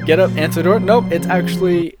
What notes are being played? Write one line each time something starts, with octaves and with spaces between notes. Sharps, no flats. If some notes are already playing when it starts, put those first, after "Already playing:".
Already playing: A#2 F#3 C6
C6
F#2 C#3 F3 C6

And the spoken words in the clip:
get up, answer the door. Nope, it's actually